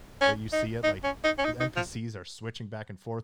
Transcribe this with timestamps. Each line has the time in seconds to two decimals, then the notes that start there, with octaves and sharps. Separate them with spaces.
0.21 C#4
0.53 D#4
0.83 D#4
1.04 C#4
1.24 D#4
1.38 C#4
1.45 D#4
1.60 D#4
1.76 F3